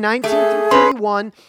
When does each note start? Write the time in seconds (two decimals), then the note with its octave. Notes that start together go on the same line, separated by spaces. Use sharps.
0.24 A3 G#4
0.71 C#4 B4 C6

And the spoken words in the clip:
19 through 31,